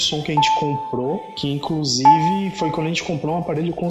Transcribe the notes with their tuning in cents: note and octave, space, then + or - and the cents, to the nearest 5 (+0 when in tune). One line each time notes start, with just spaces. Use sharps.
A5 +0
A5 -30